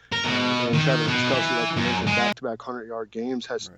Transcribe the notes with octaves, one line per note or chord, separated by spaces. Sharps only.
A#4
B2
D#3
B2
E3
F#2
G#3